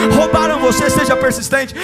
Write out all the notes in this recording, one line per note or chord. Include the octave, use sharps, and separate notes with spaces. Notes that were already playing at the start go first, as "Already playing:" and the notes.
Already playing: A3 E4 C5
C4 E4 C5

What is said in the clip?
Roubaram você, seja persistente.